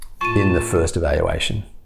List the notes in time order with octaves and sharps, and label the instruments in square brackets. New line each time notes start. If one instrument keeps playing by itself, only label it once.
[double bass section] A2 [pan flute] F4 [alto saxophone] A5 [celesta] C#6 D#7